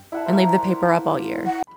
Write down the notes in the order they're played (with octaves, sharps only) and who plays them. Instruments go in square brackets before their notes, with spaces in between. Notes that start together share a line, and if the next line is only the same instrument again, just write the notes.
[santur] E4 F#5 A5
A#3 A#4 C5
[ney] F#5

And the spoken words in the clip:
and leave the paper up all year,